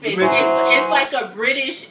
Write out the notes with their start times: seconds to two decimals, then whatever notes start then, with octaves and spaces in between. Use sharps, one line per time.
0.22 F#3 E4 C5 G#5